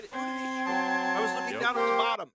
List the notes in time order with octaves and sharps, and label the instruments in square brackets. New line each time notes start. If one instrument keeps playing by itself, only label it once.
[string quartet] C4 G#6
[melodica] F#3 A5
[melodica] A#3 G4 [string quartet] A#4 C5 G5